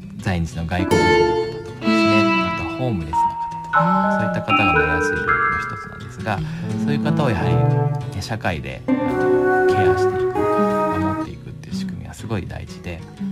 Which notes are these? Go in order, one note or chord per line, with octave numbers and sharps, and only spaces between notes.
D4 E4
F4 A4
E4
A#5
D5 G#5 A5 C6 E6 F#6
D#5
D4 G5 E6 D7 D#7 F7
A4 A#4 B5 F#6 G6
D6 E6 F6 G6 G#6 C7
A2
E3
B2 D3
C4 D4
F#4
D#4 G#4